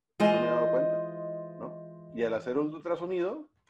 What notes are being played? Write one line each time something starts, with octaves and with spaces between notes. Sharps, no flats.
E3 G#3 F4 C5 D#5 G#5